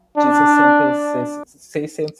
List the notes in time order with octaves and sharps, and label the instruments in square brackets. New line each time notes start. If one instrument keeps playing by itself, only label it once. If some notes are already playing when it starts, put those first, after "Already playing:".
[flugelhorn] D4